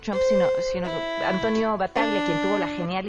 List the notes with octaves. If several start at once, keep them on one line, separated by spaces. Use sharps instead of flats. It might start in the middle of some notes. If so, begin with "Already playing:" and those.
C5
E4
D4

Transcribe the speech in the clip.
Trump, sino, sino Antonio Bataglia, quien tuvo la genial